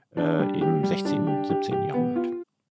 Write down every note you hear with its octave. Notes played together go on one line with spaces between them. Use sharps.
D4
G3
G4
G3
D4
G4
G4
G4
B3
F4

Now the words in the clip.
äh, im 16., 17. Jahrhundert.